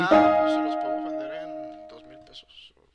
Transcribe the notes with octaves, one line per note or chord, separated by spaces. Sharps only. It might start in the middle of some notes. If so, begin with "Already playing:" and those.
D#4 D#5 F5 G#5